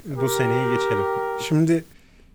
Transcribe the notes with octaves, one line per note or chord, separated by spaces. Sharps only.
G4 A#4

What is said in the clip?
kadar. Bu seneye geçelim. Şimdi